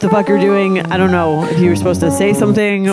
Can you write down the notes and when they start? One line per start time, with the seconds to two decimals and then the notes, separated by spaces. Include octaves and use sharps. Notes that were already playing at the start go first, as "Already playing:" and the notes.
0.07 A4
0.28 C#4
0.49 D6
0.79 E3
0.93 F#2
1.09 G5
1.43 A#4
1.65 G2
1.82 F#2
2.02 C#4
2.31 C#3
2.43 C3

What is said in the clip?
the fuck you're doing, I don't know if you were supposed to say something.